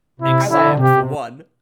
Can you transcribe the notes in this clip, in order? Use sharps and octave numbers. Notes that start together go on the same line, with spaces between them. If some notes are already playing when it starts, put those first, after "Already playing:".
C3 E4
D3 E4
C3 G4